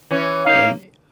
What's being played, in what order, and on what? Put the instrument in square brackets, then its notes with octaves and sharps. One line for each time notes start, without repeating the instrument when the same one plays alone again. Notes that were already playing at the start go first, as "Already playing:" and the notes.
[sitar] E3 C#4
[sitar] A#3 D#4 [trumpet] F5